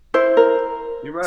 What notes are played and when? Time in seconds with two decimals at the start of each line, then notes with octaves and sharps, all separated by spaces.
0.14 E4 C5
0.37 A#4